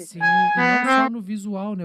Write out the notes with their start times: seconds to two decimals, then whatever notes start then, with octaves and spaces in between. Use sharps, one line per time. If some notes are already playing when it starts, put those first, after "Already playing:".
0.21 G#5
0.58 B3
0.86 C4